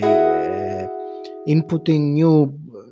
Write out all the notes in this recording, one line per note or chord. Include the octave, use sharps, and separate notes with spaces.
E4 F#4 G#4 D#5 E5 F#5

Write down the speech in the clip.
uh, inputting new